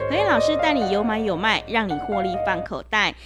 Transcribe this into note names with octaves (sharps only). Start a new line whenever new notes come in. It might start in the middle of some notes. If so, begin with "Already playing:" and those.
Already playing: G#2 D#3 G#3 A#4 C5 C#5
D5
D#5
F5
F#5
F#5
F5
D#5